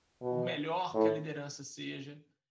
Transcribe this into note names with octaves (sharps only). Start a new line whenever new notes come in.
B2
A2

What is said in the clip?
por melhor que a liderança seja,